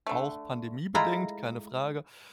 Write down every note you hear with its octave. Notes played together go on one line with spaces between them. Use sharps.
D3 A3
G#3 A3 E4 F4 A#5 B5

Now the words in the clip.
auch pandemiebedingt, keine Frage,